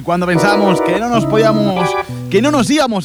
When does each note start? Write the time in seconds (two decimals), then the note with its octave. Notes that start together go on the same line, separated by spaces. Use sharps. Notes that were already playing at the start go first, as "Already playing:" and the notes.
0.35 D#4 E4 F#4 A#4 B4 D5
1.14 C#3 D#4 E4
1.76 F#4 G4 D5 G#5 B5 D6
2.09 B2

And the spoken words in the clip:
cuando pensamos que no nos podíamos, que no nos íbamos